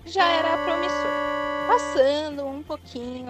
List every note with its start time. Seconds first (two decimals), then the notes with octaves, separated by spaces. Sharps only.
0.20 D4 C#5 B5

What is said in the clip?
já era promissor. Passando um pouquinho